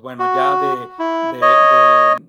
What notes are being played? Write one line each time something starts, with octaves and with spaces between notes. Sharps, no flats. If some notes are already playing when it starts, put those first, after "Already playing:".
F#4
E4
C#5 D#5